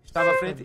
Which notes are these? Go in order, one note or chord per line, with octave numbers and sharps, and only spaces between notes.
C5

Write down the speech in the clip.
estava à frente e